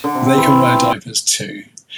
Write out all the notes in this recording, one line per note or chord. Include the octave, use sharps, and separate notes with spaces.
D3
C3
C4
E3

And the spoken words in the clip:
they can wear diapers too.